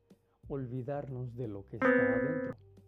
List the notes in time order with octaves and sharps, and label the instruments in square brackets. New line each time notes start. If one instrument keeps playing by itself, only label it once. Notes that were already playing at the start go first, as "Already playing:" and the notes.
[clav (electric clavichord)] B3 C4